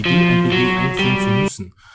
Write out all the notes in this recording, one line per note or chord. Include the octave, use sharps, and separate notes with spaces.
F3
F#3
G3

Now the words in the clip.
Idee, ein BGI einführen zu müssen.